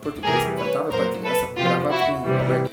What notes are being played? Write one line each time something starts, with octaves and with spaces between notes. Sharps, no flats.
C3 E3 G3 G#4 A#4
B4 C#5
A#2 F#3 A#4 C5
A4 B4
C3 F3 F4 G4
E4 F#4
C3 E3 G3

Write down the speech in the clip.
português, cantavam pra criança, gravavam com Roberto